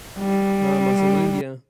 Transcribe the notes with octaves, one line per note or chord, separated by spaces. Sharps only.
G3